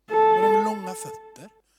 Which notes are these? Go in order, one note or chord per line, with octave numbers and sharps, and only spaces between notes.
A4